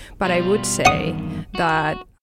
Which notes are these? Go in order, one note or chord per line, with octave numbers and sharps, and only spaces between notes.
B2 G3 F4
E2 G2 D#3 F#5 D#6
F#4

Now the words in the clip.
but I would say that